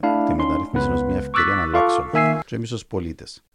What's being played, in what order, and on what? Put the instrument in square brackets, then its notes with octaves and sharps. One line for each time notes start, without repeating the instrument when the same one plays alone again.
[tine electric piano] A3 D4 E4 F5
C#4 D#4 C6
C#2 B3 B4
C#6 D6 E6 F#6 A6 B6
F4 A4 F5 C#6 D6
D#3 A#3 E5 G#5 E6 C7